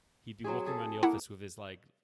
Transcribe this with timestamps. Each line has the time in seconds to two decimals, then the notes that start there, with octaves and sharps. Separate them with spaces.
0.44 F#3 C4 G#4
0.66 G#4 A4
1.03 A#3 E4 F#5